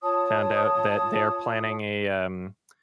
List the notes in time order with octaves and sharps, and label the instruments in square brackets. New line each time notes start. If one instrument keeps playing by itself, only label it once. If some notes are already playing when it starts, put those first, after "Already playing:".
[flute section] F4 C#5 A5 D#6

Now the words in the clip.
found out that they are planning a um,